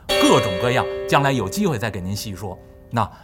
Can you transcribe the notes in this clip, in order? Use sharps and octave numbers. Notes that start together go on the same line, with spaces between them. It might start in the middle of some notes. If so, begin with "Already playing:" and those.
G3 C4 G4 C#5 C#6